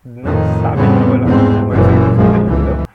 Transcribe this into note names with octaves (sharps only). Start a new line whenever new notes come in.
F2 A2 D#3
F2 A2 C#3 G3 B3 C4
E2 G#2 C4
F#1 F#2 A#2 E3
A#1 F#2 F3 G#3
G1 C#2 E3